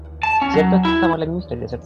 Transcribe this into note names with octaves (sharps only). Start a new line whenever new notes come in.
A5
C#4
F#3
E4